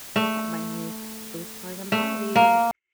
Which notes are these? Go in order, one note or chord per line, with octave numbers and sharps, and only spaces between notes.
A3
A3
A#3